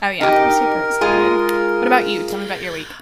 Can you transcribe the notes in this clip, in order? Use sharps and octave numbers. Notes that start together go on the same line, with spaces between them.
D#4 G4 A#4
G#3 F4 G#4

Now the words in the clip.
Oh yeah. I'm super excited. What about you? Tell me about your week.